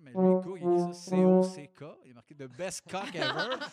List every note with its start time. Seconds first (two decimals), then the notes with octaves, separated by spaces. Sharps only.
0.15 F#3
0.62 F3
1.08 F#3